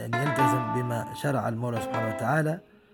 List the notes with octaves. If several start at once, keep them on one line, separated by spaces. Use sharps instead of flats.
F4
E4
D4
C4
E4